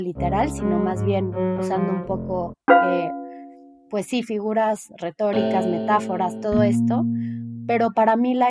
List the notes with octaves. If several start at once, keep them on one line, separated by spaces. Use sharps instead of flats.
C#2
G#3
G#2
F#3
F3
F1
C#4 F4 B4 F5
A2 C3
A#2 A#3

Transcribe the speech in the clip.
literal, sino más bien usando un poco, eh, pues sí, figuras retóricas, metáforas, todo esto. Pero para mí la